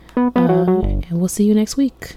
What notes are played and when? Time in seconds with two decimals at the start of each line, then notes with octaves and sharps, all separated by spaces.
0.17 B3
0.36 B3
0.49 F#3
0.68 F#3
0.83 G1